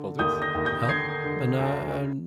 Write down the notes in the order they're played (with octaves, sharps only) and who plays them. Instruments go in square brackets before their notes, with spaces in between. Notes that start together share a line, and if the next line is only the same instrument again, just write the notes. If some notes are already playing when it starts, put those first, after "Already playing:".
Already playing: [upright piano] D3
D#2 D#6 G6
G6 A#6
D#2
G6 A#6
D3 G#6 C7
D3
D2